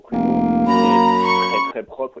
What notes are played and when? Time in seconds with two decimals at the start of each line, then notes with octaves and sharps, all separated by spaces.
0.12 F1 A#3
0.67 F#2 A#5 B5
1.25 C#6